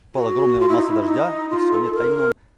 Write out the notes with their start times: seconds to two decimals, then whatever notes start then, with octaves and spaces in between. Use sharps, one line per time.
0.15 F#4
0.60 F4
0.69 E4
0.77 D#4
0.85 E4
1.05 D#4
1.49 F4
1.72 A4
1.84 A4
1.94 A#4